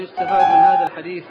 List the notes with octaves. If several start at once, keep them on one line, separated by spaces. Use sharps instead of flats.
F#5
G5
G#5
G5